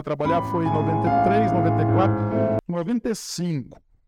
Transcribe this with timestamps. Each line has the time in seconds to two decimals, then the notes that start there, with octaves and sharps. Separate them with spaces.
0.25 A1 B5
0.65 A2 E3 G#3 G#5
1.07 A1 F5
1.47 A2 E3 G#3
1.88 G#2
2.30 E3 A3 C4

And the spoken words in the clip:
a trabalhar foi em 93, 94, 95.